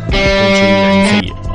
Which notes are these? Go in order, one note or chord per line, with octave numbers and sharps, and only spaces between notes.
G3
G#3